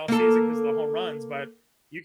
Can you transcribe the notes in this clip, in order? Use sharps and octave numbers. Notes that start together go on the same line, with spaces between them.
A#3 A4